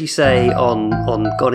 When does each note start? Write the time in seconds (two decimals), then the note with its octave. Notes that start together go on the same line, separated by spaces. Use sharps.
0.24 A#1 G#2 F3 F#5
0.36 F5
0.48 E5 F#5
0.92 A1 A2 E3 F5 G5
1.25 E5 F#5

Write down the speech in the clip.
you say on on Gone